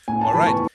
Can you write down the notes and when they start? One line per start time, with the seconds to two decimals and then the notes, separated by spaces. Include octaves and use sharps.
0.08 A2 G#5
0.21 A5
0.34 E3 B5
0.47 C#6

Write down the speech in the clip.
Alright.